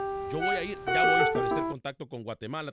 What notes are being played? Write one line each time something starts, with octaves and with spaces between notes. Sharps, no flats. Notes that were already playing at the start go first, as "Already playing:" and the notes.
Already playing: G4
F#5
F#4 F#5
G4
A4
G4
E4